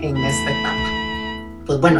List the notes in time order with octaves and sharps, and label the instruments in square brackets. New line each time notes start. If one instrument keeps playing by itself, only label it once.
[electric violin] A3 B5